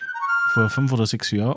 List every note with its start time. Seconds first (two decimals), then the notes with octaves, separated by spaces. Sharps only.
0.01 G6
0.07 F#6
0.14 A#5
0.21 C#6
0.28 F6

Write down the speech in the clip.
vor fünf oder sechs Jahren.